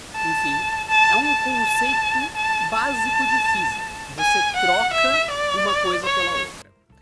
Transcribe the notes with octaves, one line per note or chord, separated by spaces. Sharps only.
A5
A5
A5
A5
A5
G#5
F#5
E5
D5
C#5